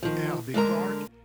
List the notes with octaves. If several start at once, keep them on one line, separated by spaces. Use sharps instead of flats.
D#3 F3
D3 G#3 A#4 A#5